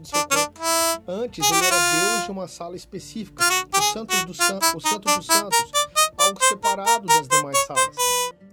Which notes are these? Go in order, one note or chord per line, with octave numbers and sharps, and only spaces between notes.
D4
C#4
D4
E4
G#4
G4
F#4
F4
F4
F#4
G4
G#4
F#4
F4
E4
D#4
D4
E4
A#4
D5
D#5
D5
C5
A#4
A#4
A#4
C5
C#5
C5
B4